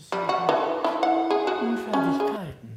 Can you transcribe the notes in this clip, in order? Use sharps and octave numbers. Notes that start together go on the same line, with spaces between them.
G3
F#4
E3
E4
F#5
G#4
F#4
C#4
G#4